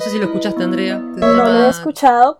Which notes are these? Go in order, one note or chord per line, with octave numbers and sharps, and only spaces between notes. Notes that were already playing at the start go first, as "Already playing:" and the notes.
Already playing: B4 D#5
E4
B3
D#5
A#3 C#5 E5
B4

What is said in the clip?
sé si lo escuchaste, Andrea. no lo he escuchado,